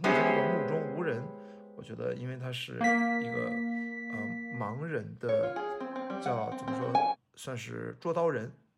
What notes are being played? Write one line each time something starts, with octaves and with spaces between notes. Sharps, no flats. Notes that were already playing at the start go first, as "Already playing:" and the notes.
G#3 B3 C#4 E4 G4 C5
A#3 B6
C#5
F4
G#4
C4
C4
G3
F#5
C4
C4
F#4
G#5